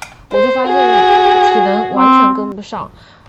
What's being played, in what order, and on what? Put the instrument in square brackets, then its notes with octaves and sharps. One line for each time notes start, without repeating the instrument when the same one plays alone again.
[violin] C5
F#4 G#4
[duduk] C4